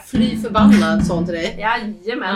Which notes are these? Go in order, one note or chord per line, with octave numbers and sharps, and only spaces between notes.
A3
G#3
F3